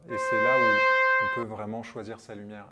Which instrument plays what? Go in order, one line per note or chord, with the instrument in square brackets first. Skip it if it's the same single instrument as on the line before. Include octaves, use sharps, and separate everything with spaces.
[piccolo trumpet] C5